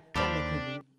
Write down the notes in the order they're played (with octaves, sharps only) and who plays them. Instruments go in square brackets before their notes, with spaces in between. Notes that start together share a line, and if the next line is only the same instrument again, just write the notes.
[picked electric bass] D#2 [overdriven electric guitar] D4 [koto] G4 A4 F5 [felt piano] C5 D5 B5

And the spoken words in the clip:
ท่านในคืนนี้